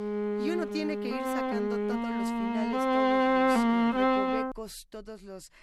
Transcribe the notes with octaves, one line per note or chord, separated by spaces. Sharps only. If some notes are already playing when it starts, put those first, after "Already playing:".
Already playing: G#3
G#3
C4
G#3
A#3
C4
A#3
C4